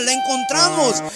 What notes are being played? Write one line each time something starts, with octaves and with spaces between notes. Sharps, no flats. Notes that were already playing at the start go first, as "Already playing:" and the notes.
G5
D#3